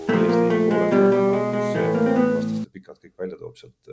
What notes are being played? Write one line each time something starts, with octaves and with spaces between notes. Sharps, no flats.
A#2 F3 A3
A#3
A3
G#3
B2 G3
G3
G#3
G#3
A2 E3 A3
A#3
C4
B3